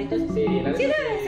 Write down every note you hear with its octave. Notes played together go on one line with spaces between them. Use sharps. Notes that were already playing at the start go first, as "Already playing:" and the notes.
Already playing: C#4
E4
F#3
F#3 G#4
C#4